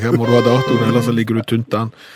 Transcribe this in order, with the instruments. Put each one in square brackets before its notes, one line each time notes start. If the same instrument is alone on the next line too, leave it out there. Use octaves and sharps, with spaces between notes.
[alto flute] G4 [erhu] C5 [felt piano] C#5
[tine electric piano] D3 A#3 [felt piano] A3 C4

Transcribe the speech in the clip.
Her må du ha datoen, ellers så ligger du tynt an.